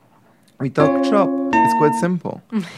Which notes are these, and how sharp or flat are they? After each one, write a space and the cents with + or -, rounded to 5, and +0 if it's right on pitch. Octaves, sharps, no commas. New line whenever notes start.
C#4 -40 F4 +0 C#5 +10
A#3 +0 E4 -25 A#5 -45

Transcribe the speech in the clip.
We talk shop. It's quite simple,